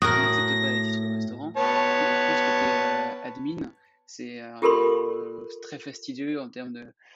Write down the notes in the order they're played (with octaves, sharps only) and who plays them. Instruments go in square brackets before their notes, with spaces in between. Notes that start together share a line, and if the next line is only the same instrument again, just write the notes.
[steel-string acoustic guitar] A2 [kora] F#4 A#4 [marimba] D#6 [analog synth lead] A#6
[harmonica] B3 C#5 A5
[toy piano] F4 G4 A4 A#4 B5 C6